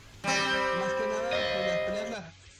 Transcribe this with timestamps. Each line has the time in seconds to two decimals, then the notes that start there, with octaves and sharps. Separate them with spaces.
0.24 G3 C4
1.33 D#5 F5